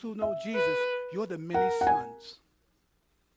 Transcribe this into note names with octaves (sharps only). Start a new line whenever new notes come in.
E5
B4
A#4 F#5
F#5
G#5